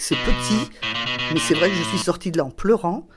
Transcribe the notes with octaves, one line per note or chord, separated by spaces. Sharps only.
B2
A2
A#2
B2
B2
A#2
A2